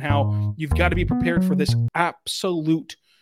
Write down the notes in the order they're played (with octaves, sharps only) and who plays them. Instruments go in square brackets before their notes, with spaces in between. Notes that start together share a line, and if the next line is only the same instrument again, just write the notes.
[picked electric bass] G#2
D#2
G1
B3
F#3
A#2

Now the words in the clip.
how you've got to be prepared for this absolute